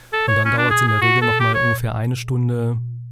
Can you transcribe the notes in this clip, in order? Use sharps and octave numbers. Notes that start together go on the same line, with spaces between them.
A4
C#5
C#4
D4
G#4
G#4
F#4
A4
G4
C#5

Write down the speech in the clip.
Und dann dauert es in der Regel nochmal ungefähr eine Stunde